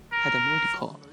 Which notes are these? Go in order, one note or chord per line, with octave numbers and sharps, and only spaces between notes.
A#4